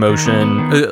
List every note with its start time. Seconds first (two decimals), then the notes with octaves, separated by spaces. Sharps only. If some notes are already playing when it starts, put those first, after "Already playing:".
0.09 D#3
0.26 B3
0.41 B3
0.58 D#3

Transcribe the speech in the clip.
motion, uh,